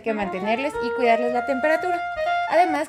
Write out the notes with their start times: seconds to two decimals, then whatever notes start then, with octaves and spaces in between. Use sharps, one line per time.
0.07 C#4
0.16 D#4
0.24 F4
0.34 F#4
0.44 A4
0.73 A#4
1.03 D#5
1.34 F5
2.16 D#5
2.26 F5
2.47 A5
2.56 F#5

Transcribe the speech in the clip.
que mantenerles y cuidarles la temperatura. Además